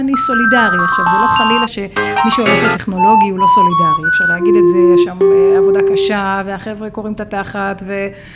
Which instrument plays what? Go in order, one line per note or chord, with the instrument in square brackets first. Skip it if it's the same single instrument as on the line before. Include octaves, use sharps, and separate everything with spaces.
[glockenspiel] E6
G6
G6
D#6
C#6
C6
A5
C6
F7
F7
[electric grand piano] G#2 [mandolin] G4 G#4 C5
[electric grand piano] G5 A#5 C6 [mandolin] E6
[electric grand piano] C#6
[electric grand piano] C3 F3 G#4 [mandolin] C#5 D5
[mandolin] A4 F5
[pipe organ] A5
B5
C#6
F#6
F4
F4
[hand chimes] G4